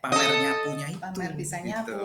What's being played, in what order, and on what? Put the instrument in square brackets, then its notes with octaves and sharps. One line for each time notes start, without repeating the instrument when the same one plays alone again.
[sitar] A4 D#5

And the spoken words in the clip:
pamernya punya itu pamer bisa nyapu gitu.